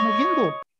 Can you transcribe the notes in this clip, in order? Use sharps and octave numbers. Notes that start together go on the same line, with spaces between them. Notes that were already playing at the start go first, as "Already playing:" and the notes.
Already playing: C#5 D#5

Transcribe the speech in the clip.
moviendo?